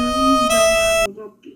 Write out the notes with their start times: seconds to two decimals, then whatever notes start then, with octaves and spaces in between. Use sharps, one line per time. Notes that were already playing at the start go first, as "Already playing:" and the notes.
Already playing: D#5
0.50 E5